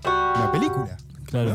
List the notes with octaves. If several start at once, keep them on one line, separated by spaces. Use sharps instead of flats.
G3 F#4